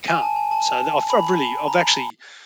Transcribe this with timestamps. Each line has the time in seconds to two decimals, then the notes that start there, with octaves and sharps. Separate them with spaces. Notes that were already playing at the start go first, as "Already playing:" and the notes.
0.08 G#5
0.22 A5
0.36 G#5
0.51 A5
1.10 B5
1.68 A#5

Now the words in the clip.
can't. So I've, I've, really, I've actually,